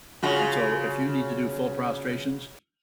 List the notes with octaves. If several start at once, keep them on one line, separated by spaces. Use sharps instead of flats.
C#3 F4 F#4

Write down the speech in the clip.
And so if you need to do full prostrations,